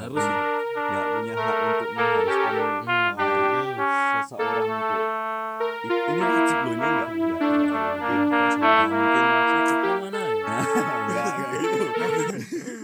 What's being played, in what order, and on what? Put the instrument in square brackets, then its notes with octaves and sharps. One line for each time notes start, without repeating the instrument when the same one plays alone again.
[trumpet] D4 [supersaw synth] A#4
[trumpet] D4
[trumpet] A3 [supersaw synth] A#4
[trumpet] A#3 [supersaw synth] A4
[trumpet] C#4 [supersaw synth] G4
[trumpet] D4
F4
[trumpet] D4 [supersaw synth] G4
[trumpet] C#4
[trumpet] A#3 [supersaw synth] A4
[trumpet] A3
[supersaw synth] A#4
F4
[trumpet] A#3 [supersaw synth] E4
[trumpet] A#3
[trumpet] A3 [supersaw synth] D4
[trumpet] A3
A#3
A#3
[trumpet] A3 [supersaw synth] E4
[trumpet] A#3
[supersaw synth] G4
A4
[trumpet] C#4
[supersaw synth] A4
A#4